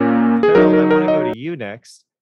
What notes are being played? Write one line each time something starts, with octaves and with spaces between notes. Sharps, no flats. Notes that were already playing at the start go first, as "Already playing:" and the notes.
Already playing: A#2 A#3 C#4
G#4
F#3 D#4 A#4
A#4
A#4
D#5